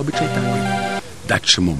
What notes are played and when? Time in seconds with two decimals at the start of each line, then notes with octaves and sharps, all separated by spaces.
0.13 B2 G3 F5
0.65 G5